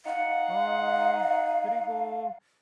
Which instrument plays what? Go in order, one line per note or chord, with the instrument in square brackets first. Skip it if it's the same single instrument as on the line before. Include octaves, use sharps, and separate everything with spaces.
[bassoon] D#4 [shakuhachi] F5 [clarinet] F#5